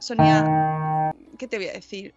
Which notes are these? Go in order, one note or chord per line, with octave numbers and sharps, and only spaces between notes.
D#3